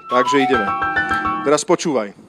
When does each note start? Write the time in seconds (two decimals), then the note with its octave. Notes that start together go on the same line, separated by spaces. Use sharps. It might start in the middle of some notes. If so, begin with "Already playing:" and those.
Already playing: E6
0.10 C#6
0.25 B5
0.39 F#5
0.53 G5 E6 G6
0.67 C#6 E6
0.82 E6 G6
0.96 F#6 A6
1.11 E6 G6
1.25 C#6 E6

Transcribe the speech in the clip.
Takže ideme. Teraz počúvaj.